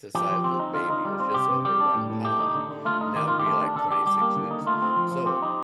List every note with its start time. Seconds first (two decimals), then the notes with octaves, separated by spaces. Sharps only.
0.15 F3 G4
0.29 F3
0.44 C4
0.59 D#4
0.74 D3 F4
0.90 D#4
1.05 G3
1.20 C4
1.34 C3 G4
1.50 C3
1.65 G3 G4
1.80 D4
1.95 A2
2.10 A2
2.25 A3 G4
2.40 D#4
2.55 D3
2.71 D3
2.85 A3 F4
3.01 D#4
3.15 D#3 G4
3.27 D#3 F4
3.39 G4
3.46 A3
3.61 D4
3.75 D3 A4
3.90 D4 G4
4.06 G3 G4
4.21 A#3
4.36 D3
4.51 D#4
4.66 A3 F4
4.82 C4
4.96 F3
5.11 F3
5.26 C4 G4
5.42 D#4